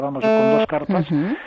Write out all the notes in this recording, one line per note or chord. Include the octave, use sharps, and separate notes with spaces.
A3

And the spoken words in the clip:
vamos con dos carpas.